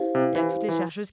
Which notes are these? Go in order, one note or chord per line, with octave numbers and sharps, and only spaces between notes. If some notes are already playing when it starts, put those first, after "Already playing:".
Already playing: C#4 E4 G4 C5 F5
C3
E3
E3